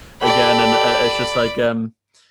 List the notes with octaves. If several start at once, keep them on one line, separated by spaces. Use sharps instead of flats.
G4 A4 D5 B5